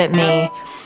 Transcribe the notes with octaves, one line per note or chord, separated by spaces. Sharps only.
F3
G3
E4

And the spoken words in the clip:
at me.